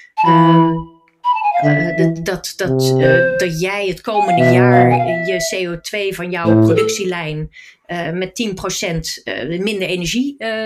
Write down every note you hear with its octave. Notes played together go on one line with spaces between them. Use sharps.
A5
E3 B5
B5
A5
G#5
F5
D3 E5
E3
C3
C5
G#5
F5
B2 E5
F5
G#5
F5
E5
A2 C5
B4
A4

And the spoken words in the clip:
Um, uh, dat, dat, uh, dat jij het komende jaar je CO2 van jouw productielijn uh, met 10% minder energie